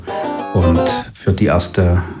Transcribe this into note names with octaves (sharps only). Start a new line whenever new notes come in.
D#3 G3 G#3 G4
F2 A#3 D4 G4 A4 A#5
G2 C#5 G#5
E4 G4 C5 D5
A3 C4 F#4 C5 F5 G5
B3 G#5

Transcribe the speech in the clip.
Und für die erste